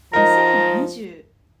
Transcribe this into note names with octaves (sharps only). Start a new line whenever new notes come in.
F3 D#4 A#4 A#5